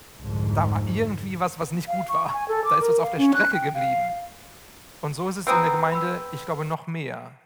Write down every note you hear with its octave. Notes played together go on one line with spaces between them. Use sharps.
C2 F2 G#2 D3
F5
C#6
G#5
A4
D6
A#4
F5
C#4
F#6
G5
F5
G#3 B3 C4 B4 G5 A#5 D#6 E6
B5 E6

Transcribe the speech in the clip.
da war irgendwie was, was nicht gut war. Da ist was auf der Strecke geblieben. Und so ist es in der Gemeinde, ich glaube, noch mehr.